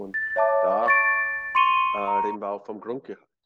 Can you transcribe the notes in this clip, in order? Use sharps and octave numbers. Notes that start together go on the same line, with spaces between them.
A6
C#5 E5 A5 D6
C#6 A6 D7
C6 C#6 C#7 D#7 F7 G7
A#5